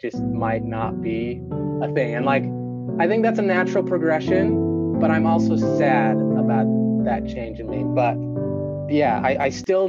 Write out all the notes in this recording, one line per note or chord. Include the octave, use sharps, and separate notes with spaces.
B1 A2 F#3 B3
E2 C3 F#3
D3 G3 D4 A4
B2 F#3 B3 F#4
C3 F#3 A3
C3 F#3 C4
F#2 E3 B3 E4 A4
A1 A2 F#3 C4
D3 A3 E4 G4 C5
B2 A3 C4
C2 C3 G3
B2 G3 D4 F#4
A1 G2 D3 G3 B3
A1 G2 F#3 B3